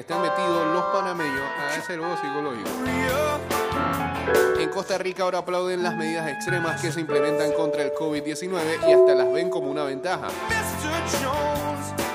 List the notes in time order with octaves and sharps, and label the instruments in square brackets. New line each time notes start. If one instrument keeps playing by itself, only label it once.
[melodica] G3 G4 C5
B4 A#5
G4 G#5
[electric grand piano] A4 F#5 D6
[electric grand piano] E2 [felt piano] C#4 E6
[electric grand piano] F#5 G#5
[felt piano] F#4 A4 B4 [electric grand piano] G6 G#6
[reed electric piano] A3 [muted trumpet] G#5
[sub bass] C#3 [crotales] F#6
[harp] A4 D5
[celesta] F#4 E5